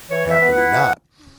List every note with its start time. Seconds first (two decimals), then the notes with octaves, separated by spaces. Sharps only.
0.10 E3 C#5
0.24 E3
0.30 E5
0.41 B3
0.51 E4 F#5
0.71 E3